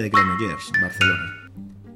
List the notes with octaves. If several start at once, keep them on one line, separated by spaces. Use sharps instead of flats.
C#6 E6 A#6 C7
A6
F6 F#6 C#7 D#7 F7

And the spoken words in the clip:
de Granollers, Barcelona.